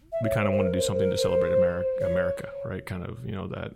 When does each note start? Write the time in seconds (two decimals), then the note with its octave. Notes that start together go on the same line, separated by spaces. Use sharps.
0.12 E5
0.24 C#5
0.37 C5
0.52 C5
0.58 A#4
0.78 C5
0.98 A#4
1.18 C5
2.00 C#5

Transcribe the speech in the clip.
we kind of wanted to do something to celebrate America, America, right? Kind of, you know, that.